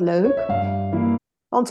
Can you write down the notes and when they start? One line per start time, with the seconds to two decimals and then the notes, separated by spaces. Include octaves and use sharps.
0.25 C#5
0.37 E5
0.49 G2 F5
0.92 E3 A#3 E4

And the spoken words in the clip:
leuk? Want